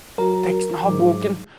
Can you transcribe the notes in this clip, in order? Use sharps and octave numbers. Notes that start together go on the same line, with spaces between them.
F#3 F#4 A#4 A#5
G#2 F#3 D6